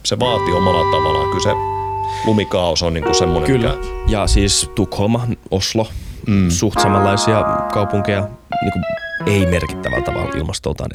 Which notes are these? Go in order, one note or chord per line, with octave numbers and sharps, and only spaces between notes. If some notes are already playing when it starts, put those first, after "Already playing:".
G1 G4 B5
A5
F#4 A#4
G#3 A#3 D#4 F4
F5
E5
G#6
E3
C#5
C6
F#2
A#6
F4
F4
C#4